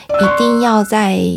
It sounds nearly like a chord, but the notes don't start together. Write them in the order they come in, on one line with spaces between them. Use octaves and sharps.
D5 E6 F#6 C#6 C6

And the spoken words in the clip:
一定要在